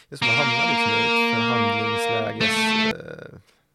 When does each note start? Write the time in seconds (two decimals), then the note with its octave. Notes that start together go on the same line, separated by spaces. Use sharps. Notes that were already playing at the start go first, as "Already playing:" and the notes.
0.22 A#3
2.41 A3